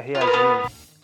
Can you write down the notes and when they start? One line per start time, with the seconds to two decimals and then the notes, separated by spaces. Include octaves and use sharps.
0.15 F4
0.21 B3
0.27 A#4
0.33 B3